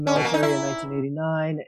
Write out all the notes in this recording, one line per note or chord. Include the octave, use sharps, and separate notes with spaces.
C#4
B2
A#3
D#4
E4